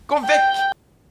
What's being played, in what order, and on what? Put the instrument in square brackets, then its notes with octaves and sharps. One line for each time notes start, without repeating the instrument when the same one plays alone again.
[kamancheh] G5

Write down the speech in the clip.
Gå vekk!